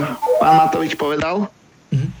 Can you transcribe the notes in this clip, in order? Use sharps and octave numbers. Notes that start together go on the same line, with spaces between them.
A5
B4
D#5
F5
G5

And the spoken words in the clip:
pán Matovič povedal.